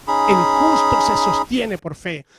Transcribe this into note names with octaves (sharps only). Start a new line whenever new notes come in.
C#4 D#4 G#4 B5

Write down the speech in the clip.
El justo se sostiene por fe.